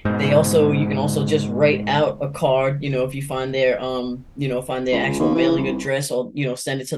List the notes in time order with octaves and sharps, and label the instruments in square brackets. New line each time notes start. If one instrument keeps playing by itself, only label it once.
[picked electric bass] G#2 B2
[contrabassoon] C#2
D#2
E3
C2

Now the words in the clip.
they also you can also just write out a card you know if you find their um you know find their actual mailing address or you know send it to